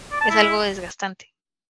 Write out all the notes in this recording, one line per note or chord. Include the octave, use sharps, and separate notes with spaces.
D5
A5
E4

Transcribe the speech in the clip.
es algo desgastante.